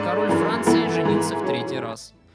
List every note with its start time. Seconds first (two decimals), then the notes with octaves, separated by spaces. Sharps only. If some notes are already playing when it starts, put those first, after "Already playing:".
Already playing: G#2 G#3 D4 A4
0.28 F#2 E3 G#3
0.67 E3 B3 E4 A4
1.05 G#2 E3 G#3
1.44 F#3 C#4 G#4